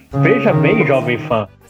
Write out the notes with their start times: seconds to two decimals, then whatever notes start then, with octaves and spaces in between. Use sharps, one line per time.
0.14 C#3
0.49 D#3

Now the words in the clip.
veja bem, jovem fã,